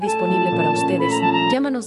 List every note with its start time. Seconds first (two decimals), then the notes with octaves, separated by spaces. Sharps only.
0.01 G#5
0.06 A3 A5
0.29 F3
0.52 A#2
0.76 C#4
0.99 A3 B5
1.11 A#5
1.21 F3 A5
1.33 A#5